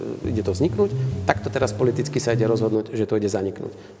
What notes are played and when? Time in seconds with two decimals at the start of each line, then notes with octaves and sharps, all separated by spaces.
0.25 F#2
0.69 A2
0.91 C3
1.11 F#2
1.35 G#2
1.62 G#2
1.83 D3
2.33 B2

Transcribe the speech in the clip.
ide to vzniknúť, tak to teraz politicky sa ide rozhodnúť, že to ide zaniknúť.